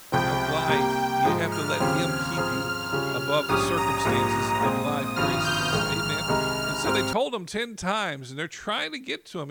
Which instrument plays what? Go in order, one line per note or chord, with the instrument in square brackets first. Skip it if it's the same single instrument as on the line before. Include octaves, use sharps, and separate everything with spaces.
[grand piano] C2 C3 F3 G#3 C4 [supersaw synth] G5
[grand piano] C3 G3 A#3
G#2 F3 G#3
[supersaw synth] F6
[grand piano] D#2 C#3 F3 C4 G4 [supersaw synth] F6
[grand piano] G#2 F3 C4 F4 G#4
C#3 G3 C#4 F4
[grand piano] A#1 G#2 G3 C#4 G4 [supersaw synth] D#6
[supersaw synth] A#5
[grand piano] A#1 G#2 G3 A#3 F4 [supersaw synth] D#6
[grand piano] A#2 G#3 C4
[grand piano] G#1 G2 F3 C4 [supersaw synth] F6
[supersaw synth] G6
[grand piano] A#1 G#2 D#3 G#3 [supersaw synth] F6
[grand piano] C2 C3 D#3 G#3 D#4
G#2 G3 C4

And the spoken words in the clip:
of life. You have to let Him keep you above the circumstances of life. Praise the Lord. Amen. And so they told him 10 times, and they're trying to get to him.